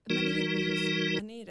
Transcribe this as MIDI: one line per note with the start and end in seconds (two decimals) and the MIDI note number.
0.10 1.19 52
0.10 1.19 55
0.10 1.19 63
0.10 1.19 66
0.10 1.19 70